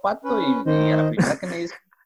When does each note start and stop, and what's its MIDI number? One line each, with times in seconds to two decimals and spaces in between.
0.24 0.60 61
0.24 0.60 71
0.67 1.10 51
0.67 1.08 72
0.67 1.08 75